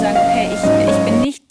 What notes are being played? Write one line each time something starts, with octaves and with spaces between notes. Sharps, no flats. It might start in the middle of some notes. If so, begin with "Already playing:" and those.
Already playing: C#3 F#3 A#3 D#5 F5
F5
G#2 F#3 C#4 D#5
C#5